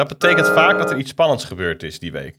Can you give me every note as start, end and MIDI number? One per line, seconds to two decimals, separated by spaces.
0.23 0.93 36
0.23 0.93 44
0.23 0.93 54
0.23 0.93 87
0.23 0.93 89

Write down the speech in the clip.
Dat betekent vaak dat er iets spannends gebeurd is die week.